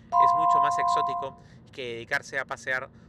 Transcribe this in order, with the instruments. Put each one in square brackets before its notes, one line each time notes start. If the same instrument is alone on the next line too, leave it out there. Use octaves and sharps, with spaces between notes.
[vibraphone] F5 B5 C6